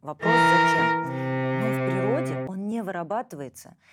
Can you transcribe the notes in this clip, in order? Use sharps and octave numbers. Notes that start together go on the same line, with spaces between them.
E3 A#4
C3